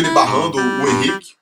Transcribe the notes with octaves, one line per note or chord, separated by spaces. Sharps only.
E4
G#2
G3
G2
G3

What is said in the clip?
ele barrando o Henrique,